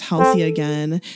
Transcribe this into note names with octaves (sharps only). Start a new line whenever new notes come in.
C4 A4